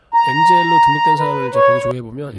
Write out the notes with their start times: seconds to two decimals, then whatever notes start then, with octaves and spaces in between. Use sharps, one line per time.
0.14 A#5
1.18 B4
1.55 C#5